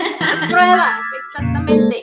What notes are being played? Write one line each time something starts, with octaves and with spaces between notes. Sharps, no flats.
E3 G6
A3
D6 E6 F6 G#6 A6 B6
F2 A#2 C#3
G#3 A#3 A4 C5 D5